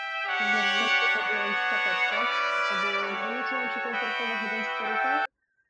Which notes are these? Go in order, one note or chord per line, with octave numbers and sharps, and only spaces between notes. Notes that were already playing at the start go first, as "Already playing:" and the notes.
Already playing: E5 G5
D4 G4 C#5 F#5
B3 D4 F#4 C#5 F#5
C#4 E4 B4 D5
F#4 A4 C#5 G5
B3 F#4 B4 E5 G5
F#4 A4 E5 G5